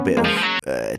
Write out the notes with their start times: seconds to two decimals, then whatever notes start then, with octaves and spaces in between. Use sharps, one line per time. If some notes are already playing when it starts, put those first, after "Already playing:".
Already playing: B3 C#4
0.17 G#3 A#3
0.25 F3
0.37 F3
0.42 F#3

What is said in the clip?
bit of uh,